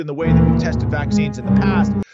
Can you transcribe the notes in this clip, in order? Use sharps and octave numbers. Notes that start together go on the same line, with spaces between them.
D2 A#2 E3 A#3
D2 G#2 B2
G#3
C2 G2 G3 G#3